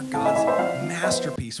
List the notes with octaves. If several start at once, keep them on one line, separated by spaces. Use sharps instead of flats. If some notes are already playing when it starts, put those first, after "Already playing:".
Already playing: C4
A2 F5 A5
E5 G#5
E3 E5 G#5
C5 E5
F3 D5 F5
F3
B3 C5 E5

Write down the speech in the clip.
God's masterpiece.